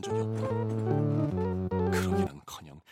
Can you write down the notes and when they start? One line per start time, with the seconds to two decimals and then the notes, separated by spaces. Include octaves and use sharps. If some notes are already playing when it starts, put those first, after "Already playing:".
0.03 G4
0.10 A2 A4
0.42 C5
0.50 A2 A#4
0.86 F#4
0.91 D3 G4
1.18 D#4
1.31 F#2
1.37 A4
1.45 A#4
1.71 F#2 A#4
1.79 A4
1.87 G4
1.94 A4
2.12 G3 G4